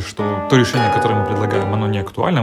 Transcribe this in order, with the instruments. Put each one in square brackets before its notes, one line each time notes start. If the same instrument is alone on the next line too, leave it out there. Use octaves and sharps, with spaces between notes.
[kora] G#3 [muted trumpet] D4
[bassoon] D#2 [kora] C#3 D4 [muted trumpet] B3 [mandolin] G#5 F#6
[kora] G3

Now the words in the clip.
что то решение, которое мы предлагаем, оно не актуально,